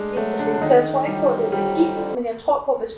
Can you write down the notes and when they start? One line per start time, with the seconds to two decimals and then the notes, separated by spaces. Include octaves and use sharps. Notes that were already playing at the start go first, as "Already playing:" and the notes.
Already playing: G#3 A3 D4
0.17 F#3 A3
0.39 D3 D4
0.54 D4
0.62 F2 D#3 D#4
1.06 F#3 G3 G4
1.52 F2 G3 G4
1.97 D3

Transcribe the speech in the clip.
Lige præcis. Så jeg tror ikke på, at det er magi, men jeg tror på, at hvis